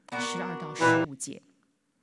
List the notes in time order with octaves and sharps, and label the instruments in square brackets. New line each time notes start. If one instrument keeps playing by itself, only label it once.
[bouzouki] B3 D4 F#4 A#4
[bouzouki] A#2 G3 C4 D#4 [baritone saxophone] E3